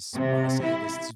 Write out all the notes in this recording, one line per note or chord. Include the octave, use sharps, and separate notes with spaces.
C3
E4